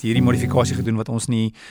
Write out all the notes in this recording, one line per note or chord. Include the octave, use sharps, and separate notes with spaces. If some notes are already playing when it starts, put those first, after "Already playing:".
F#2 C#3 F#3 B3